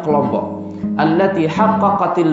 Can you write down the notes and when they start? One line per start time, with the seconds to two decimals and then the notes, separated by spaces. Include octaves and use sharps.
0.10 G2 F3 G#3 C4 D#4 G#4
0.83 G#3
1.56 G2 D#3 G3 G#3 C4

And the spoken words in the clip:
kelompok. Allati haqqaqatil